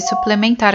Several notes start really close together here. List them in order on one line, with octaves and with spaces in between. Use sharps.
F5 F#5 C#6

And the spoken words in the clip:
suplementar